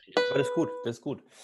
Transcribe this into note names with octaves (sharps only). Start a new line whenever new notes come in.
B4